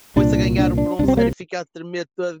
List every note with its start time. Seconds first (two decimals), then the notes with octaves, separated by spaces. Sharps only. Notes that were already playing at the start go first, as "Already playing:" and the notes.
0.16 C2 A#2 D4
0.58 D4
0.78 D4
0.99 C2 D4
1.03 C3 C4
1.17 A#3